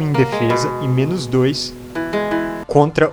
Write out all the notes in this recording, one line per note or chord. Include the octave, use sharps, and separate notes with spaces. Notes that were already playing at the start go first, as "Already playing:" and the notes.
Already playing: F#3
A#3
G#3
B2
E3
G#3
E3